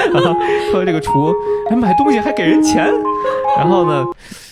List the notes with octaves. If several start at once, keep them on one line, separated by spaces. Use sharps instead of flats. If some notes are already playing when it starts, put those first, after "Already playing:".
Already playing: G#4 F5
F4
G#5
G#4
G#4
F5
A#5
G#4
G#4
F5
G#5
G#4
D#5
D#4
G#5
G#4
C6
C5
G#5
F4
C6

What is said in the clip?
说这个厨，哎，买东西还给人钱，然后呢，